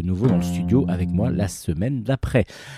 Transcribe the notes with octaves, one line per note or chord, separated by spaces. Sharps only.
C2 F2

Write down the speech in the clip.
nouveau dans le studio avec moi la semaine d'après.